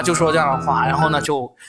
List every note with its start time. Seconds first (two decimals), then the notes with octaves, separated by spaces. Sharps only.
0.01 B2 D#6
0.13 D#6
0.18 E2
0.26 C#6
0.34 E2 D#6
0.52 E2 E6
0.68 E2
0.86 E2
0.98 E6
1.02 A3 F#6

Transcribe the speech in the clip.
就说这样的话。然后呢，就